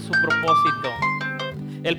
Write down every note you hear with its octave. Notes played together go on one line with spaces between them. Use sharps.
G6
A#4
D6
G6
A#4
C6
C4
C5